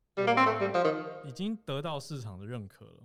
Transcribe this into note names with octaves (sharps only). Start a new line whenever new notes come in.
G3
A#3
C4
A3
G3
F3
D#3